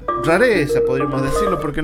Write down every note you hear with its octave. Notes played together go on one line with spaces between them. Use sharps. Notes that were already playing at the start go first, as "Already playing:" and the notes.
F4 D5 D6
F4
C5
D4
A#4
A#4
D4 D5 D6
C5 C6
D4
C5 C6
A#4 D#5 D#6
G#4 D5 D6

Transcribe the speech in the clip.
rareza, podríamos decirlo, porque